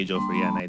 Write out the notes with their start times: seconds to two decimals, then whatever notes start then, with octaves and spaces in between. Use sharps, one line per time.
0.15 G3 A#3 D4 C6
0.34 B5
0.44 A5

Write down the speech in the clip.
age of Riyan, I